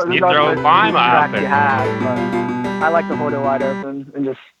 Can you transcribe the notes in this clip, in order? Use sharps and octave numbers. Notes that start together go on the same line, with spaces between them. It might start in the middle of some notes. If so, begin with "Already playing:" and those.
C3
C3
F4
C3 G4
A4
C3 B4
F3
F3
C3
G3
G3
A2
A2
B4
G3 A4
B2
G3 F4
B2 F4
B2
G3
G3
G3
B2
B2
B2
G3